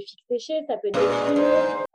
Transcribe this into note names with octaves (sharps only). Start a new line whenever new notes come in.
A#2 G#3 D4 G#4 B4
G#2 C5